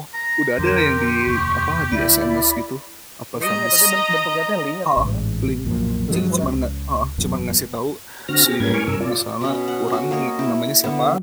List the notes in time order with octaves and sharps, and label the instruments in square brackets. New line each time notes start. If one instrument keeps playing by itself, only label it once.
[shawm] A#5
[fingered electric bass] F2 D3 [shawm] G4 [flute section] A#4 [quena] C6
[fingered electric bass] F1 D#2 [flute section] C#6
[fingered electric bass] D2 [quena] E4 [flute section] D5 B5
[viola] D#5 A#5
[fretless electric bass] A1 G#2
B1 F#2 A#2 F3
G2 F3 F#3 G#3
C#2
E1 F#2 B2 F#3
[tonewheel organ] D3 C4 F#4 F6 A#6
G4 G#4
G#2 G3 C#4 A#4 B4 G#6
G#5 C#6 D6 F6
G2 C3 A#4 E6
F4 D5
[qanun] B2 C#4
F#5
C#4 F#4
A#3 C#5 D#5
E4
D3 B3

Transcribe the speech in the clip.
udah ada yang di apa di SMS gitu apa link ya teh ben- bentuknya teh link Oh, link link jadi cuman nggak oh, cuman ngasih tahu si misalnya orang ng- namanya siapa